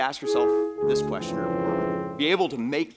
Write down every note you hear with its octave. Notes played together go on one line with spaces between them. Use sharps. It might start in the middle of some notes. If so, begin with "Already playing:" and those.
E4 F4 G#4
D2 G#4
F2 G#2 C#3 E3 C4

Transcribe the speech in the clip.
ask yourself this question or, or be able to make